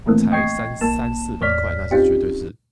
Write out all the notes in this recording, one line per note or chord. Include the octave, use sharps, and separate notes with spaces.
A#2 D#3 E3 A3 A#3 C4
D#5 G5 C#6 G#6 C7
A#1 A#3 A5 E7
E2 A2 C#5 D5 F6 B6
C4 C#4 D#4 F4 G4